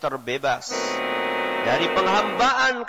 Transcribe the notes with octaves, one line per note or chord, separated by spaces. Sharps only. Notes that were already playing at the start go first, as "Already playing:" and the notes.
A#2 D#3 F#3 A3 B3 C4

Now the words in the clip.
terbebas dari penghambaan